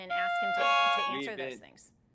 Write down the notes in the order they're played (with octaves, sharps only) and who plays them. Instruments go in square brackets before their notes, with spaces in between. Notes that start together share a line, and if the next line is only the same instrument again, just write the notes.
[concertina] F5
[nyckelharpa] C#5 G#5